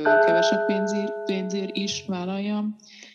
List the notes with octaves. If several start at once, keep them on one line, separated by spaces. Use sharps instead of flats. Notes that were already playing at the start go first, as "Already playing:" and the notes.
G#4 E5 A5 F#6 G6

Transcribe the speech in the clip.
kevesebb pénzért, pénzért is vállaljam.